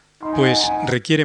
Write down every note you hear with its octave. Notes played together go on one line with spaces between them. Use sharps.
D#4 C6
G#5
F#5
G#5
G#5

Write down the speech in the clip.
pues requiere